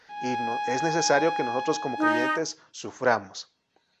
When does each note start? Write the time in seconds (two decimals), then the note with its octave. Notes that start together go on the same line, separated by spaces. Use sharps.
0.15 G#5
1.98 D#4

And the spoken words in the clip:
y es necesario que nosotros como creyentes suframos.